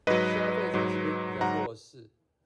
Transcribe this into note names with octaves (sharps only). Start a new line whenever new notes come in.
G#2 F#3 B4 D#5
G#2 F#3
G#2 F#3 F#5 A#5